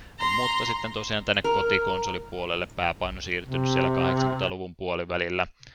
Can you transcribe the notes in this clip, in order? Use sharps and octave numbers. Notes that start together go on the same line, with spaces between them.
A#5 C6
A#4
C3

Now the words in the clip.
Mutta sitten tosiaan tänne kotikonsolipuolelle pääpaino siirtynyt siellä 80-luvun puolivälillä,